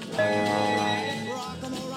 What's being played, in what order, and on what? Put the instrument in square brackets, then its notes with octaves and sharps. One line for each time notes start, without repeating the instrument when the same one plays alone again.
[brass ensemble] G#2 [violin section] A4 G#5 B6 [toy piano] D#5